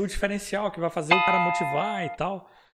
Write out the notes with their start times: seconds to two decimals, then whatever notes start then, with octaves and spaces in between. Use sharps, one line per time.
1.11 F5 A5 B5 D#6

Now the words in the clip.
o diferencial que vai fazer o cara motivar e tal.